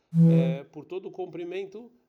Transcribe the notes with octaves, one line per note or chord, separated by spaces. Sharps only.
E3